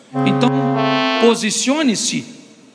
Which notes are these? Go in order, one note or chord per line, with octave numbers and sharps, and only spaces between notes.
C#3 C4
A3
F4 A#4 E5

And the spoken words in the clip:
Então, posicione-se,